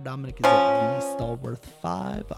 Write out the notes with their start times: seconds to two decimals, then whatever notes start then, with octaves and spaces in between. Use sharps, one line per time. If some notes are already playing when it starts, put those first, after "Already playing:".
0.44 F3 C#4